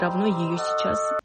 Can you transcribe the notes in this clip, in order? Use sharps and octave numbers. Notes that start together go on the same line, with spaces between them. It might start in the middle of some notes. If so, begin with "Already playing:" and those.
Already playing: G3 C4 D#4 G4
F#4 A4 D#5 F#5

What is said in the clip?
равно ее сейчас